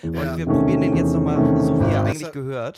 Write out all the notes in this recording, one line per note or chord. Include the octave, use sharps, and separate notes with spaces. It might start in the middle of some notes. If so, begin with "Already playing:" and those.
E2
C3 D#3 A3 C#4
E2
C3 D#3 A3 C#4
G#1